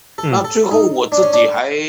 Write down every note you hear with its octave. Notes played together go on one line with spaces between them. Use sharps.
A4
A4
D#4
D4
C#4
D4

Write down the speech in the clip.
那最后我自己还